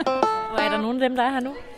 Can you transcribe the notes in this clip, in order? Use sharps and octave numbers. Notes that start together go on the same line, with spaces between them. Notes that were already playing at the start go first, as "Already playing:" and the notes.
C4
A4
D4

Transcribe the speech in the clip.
Og er der nogen af dem, der er her nu?